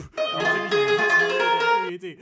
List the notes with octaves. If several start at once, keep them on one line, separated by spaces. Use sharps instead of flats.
D#5
G#4
F4
G#4
G#4
F4
F4
G#4
C5
A#4
A#4